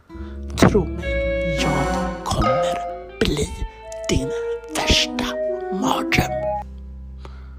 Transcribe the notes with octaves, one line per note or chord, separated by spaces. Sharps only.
C#2
A#1 C#5
F#3 C4 F#4 F#6
C5 F5 D#6
E5
A#4
D#4
B3
D#5
F#4
C4
E4
F#5
D#5
G#5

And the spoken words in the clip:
Tro mig, jag kommer bli din värsta mardröm.